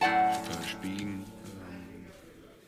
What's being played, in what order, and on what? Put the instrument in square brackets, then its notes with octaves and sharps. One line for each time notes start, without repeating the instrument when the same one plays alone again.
[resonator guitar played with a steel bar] F#2 A2 D5 F#5 A5